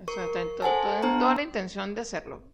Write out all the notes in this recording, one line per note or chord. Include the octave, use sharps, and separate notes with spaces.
A#4 C#6
A4 C5 F#5 G#5 A5
B3 D4 C5 A5 A#5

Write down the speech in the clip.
O sea, está en, to- todo- en toda la intención de hacerlo.